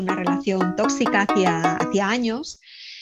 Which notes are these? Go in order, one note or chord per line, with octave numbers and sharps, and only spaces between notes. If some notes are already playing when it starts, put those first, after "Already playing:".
D#4 F#4
C#4 E4
D#4 F#4
C#4 E4
B3 D#4
D#4 F#4
E4 G#4
D#4 F#4
B3 D#4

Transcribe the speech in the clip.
una relación tóxica hacia, hacia años